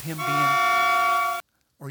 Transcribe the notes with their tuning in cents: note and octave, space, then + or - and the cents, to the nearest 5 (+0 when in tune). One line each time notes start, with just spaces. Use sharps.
F#4 -40 F5 -15 C#6 +45